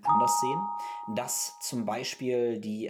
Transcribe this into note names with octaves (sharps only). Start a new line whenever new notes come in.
G#5 A#5 D#6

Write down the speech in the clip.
anders sehen, dass zum Beispiel die,